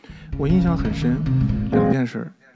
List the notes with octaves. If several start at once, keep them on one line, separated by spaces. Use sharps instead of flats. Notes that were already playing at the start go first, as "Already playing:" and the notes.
D#3
C#3
C#3
C#3
F3
D#3
D#3
C3
G#2
A#2
A#2 G#3 C4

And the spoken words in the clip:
我印象很深。两件事儿，